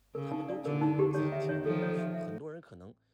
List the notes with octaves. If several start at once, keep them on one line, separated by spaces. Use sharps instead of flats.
C#3 A#4
D#4
D5
D3 A#4
D#4
G4
D#3 C#5
E5
C#5
D#3 F3 A4
C#5
E5
E5